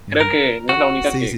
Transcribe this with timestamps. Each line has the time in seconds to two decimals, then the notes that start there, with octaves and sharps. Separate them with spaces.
0.21 A#4
0.69 F#4